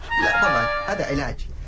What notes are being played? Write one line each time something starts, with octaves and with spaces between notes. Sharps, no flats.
A#5
G#5
F5
D5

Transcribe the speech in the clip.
لا طبعا هذا علاج.